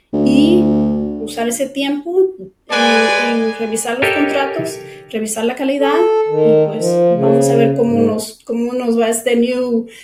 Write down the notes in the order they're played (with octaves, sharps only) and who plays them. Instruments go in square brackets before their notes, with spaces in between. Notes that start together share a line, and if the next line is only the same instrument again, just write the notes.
[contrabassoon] D2
[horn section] G#3 B4 D5 G#5
[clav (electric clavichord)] G4 A4 A#4 C#5 D#5 F5
[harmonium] A4
D#3
F3
C#3
G#2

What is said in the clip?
Y usar ese tiempo en, revisar los contratos, revisar la calidad y pues vamos a ver cómo nos, cómo nos va este new,